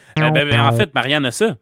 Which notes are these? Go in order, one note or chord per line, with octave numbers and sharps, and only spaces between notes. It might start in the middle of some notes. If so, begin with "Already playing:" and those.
D#3
A#2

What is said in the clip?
Euh, ben, ben, en fait, Marianne ça.